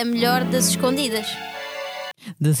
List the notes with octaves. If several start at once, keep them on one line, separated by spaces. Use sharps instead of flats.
F#2 F3 G#3 C#4 E4
A4 A5
F5 F#5 G#5 A5
C#5 D5 F#5 A5 B5 C7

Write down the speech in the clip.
a melhor das escondidas. Das